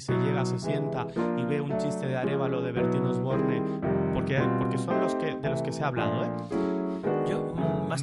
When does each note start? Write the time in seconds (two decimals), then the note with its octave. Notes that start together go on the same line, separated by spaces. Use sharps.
0.08 B2 F#3 B3 E4
0.62 C3 E3 G#3
1.16 F3 A#3 D4 F4 A#4
1.69 F#3 A3 D4
2.23 F3 G#3 C#4
2.76 B2 F#3 B3 E4
3.30 D#3 G3 C4 E4 G#4
3.83 F2 C3 D#3 G3
4.37 B2 G3 C4 F4
4.90 A3 C4 D#4 G4 C5
5.43 C3 E3 A3
5.96 A#2 F3 A3 D4
6.51 F#3 A3 C#4 E4 G#4
7.03 D#3 G#3 B3 D4 F#4
7.58 F#2 C#3 E3 A3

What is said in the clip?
se llega, se sienta y ve un chiste de Arevalo de Bertín Osborne, porque, porque son los que, de los que se ha hablado, ¿eh? Yo, mm, más